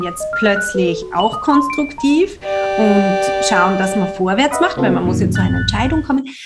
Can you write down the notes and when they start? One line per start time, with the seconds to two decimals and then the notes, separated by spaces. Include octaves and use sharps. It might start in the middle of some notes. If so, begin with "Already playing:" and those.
0.01 D#6
0.20 D#5
0.33 F6
0.56 F#6
0.74 B4
0.87 A4
1.02 F#4
1.20 F#7
1.33 D#6
1.53 C6
1.70 D7
1.98 A#5
2.45 G4 D5
4.51 B4 D#5 E5 F#5 B5 D#6
4.77 C#3 B3 C4 F4 A4
5.04 F#2 A#2 D#3 F#3
5.34 A1 F#2 F#6 A6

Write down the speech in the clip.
jetzt plötzlich auch konstruktiv und schauen, dass man vorwärts macht, weil man muss jetzt zu einer Entscheidung kommen.